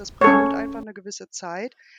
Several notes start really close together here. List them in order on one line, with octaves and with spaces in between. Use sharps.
C#5 A4 C#4